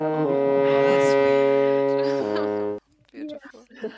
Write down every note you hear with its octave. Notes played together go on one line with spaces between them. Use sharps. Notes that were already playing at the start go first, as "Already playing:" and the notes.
Already playing: D#3
C#3
G#2